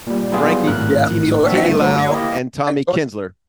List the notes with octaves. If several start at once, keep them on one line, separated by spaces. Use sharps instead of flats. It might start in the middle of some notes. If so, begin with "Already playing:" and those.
A#2 G3
F#3 G3 B3 E4 F4 G#4
G#1 A2 A#4 F#6
A#3 C4 D4 F#4 E5
G1 G2 A3
A#3 E4 G4 D#5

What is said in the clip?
Frankie yeah. Teeny, so Teeny Lau, and Tommy Antonio, Kinsler.